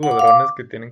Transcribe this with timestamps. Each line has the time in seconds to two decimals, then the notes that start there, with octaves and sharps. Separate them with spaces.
0.03 F#5
0.11 D6
0.19 F5
0.28 D6